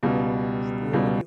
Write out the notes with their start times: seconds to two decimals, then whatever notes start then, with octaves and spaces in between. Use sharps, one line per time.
0.03 C#2 B2 G3
0.93 C#2 B2 G3